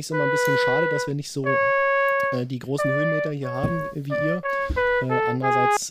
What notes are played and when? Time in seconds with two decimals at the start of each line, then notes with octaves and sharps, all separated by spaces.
0.14 B4
1.46 C#5
2.79 D5
3.44 C#5
4.11 D5
4.44 C#5
4.77 B4
5.10 A4
5.44 G#4